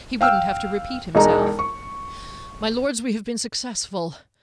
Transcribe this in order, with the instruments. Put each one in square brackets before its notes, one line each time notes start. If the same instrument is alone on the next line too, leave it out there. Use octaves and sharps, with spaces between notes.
[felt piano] F5 G5 E6 F6
E1 G#3 D#4 A#5
C#6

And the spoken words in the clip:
He wouldn't have to repeat himself. My lords, we have been successful.